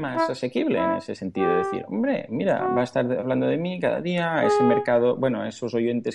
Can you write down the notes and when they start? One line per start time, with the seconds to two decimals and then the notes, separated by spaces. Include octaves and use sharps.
0.15 E4
0.76 E4
1.38 G4
2.60 F#4
4.42 G#4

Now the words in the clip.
más asequible en ese sentido, decir, hombre, mira, va a estar hablando de mí cada día, ese mercado, bueno, esos oyentes